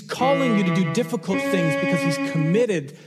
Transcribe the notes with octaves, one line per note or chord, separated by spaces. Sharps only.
E3
C#4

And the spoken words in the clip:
calling you to do difficult things because he's committed